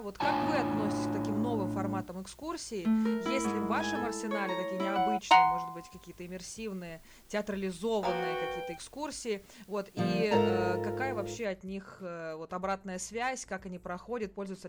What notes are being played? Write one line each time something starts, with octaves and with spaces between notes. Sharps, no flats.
A2 D4 F4 C#5 G#5 A5
A3
A#4
E4
G#2
G#5
A4
C#5
A#5
E4
F#5
F#5 A#5 C6
F3 F#3 A#3 F#4 B4 G5
D3 F3 G3
G#2 F4 A4 A#4 A5 A#5